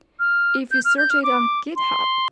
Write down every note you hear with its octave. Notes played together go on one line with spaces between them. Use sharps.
F6
G6
F6
G6
F6
D6
C6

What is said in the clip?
If you search it on GitHub,